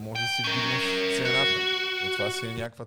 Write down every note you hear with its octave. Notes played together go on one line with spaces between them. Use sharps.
G5
C#4 A#4
F#4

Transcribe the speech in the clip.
можеш да си вдигнеш цената. То това си е някаква